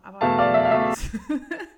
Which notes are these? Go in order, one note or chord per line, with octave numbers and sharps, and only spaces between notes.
E2 B2 A3 F5 A5
D5 F5
E5
F5
B2 A3 E5